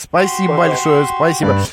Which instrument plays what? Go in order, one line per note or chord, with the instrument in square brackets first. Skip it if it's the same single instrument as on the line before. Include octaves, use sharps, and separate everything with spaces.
[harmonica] F#4 G4 C6
[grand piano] G2 [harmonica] B4 D5